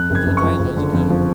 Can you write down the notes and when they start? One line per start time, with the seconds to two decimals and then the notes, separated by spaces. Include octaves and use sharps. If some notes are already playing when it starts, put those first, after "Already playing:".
Already playing: F2 F#6
0.10 F#1
0.15 G#6
0.26 F#1
0.37 C#6
0.43 F3
0.59 F#1
0.77 D3
0.93 F2
1.10 F3